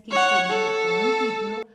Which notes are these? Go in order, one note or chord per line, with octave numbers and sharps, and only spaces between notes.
C#5 F#5
A4